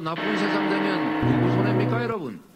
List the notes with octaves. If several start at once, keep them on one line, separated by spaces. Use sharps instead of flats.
D#3 A3
B2